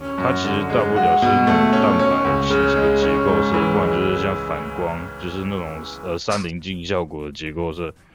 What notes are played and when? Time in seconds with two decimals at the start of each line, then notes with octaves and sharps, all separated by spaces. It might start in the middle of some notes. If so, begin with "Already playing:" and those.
Already playing: C#4
0.18 F#2
0.44 D3
0.70 G#3
0.96 F#4
1.22 B2
1.47 A3
1.73 C#4
1.99 C#4
2.25 C#2
2.50 C#3
2.76 G#3
3.02 C#4
3.28 G#2
3.54 E3
3.80 G#3